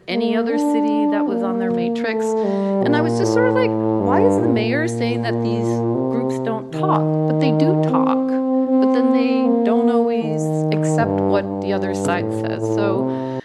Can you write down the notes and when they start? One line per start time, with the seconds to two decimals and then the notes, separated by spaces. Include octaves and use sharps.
0.11 A#3
0.50 D4
1.28 A#3
2.06 A3
2.45 G3
2.84 A#2
3.22 A2
4.00 G2
4.39 A#2
5.95 C3
6.73 D#3
7.90 C4
8.68 C4
9.46 A#3
10.23 D#3
11.02 G2
11.40 G2
12.18 A2
12.57 A2
12.96 C3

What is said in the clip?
any other city that was on their matrix. And I was just sort of like, why is the mayor saying that these groups don't talk? But they do talk but then they don't always accept what the other side says. So